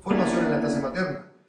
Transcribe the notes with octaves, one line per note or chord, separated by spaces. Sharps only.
A#3 B3 C#4 D4 E4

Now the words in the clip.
formación en la tasa materna,